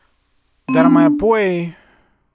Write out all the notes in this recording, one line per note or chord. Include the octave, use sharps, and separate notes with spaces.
C4
B3
D4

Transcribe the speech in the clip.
Dar mai apoi,